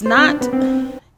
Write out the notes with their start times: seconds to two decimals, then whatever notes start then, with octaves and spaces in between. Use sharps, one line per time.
0.06 C5
0.17 C4
0.29 D4
0.41 B3
0.53 C4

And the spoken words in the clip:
not